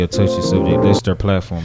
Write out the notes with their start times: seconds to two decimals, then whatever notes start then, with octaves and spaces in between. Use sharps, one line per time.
0.13 A3 C4 F4 C5
0.26 C5
0.43 D#3 F3 C4 E4 A#4
0.55 G#3 C#4 E4 G4 B4
0.68 A#2 F3 D4 G4 A4 C5
0.82 F#3 D4 D#4 G4 A4 A#4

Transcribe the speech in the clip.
a touchy subject? That's their platform.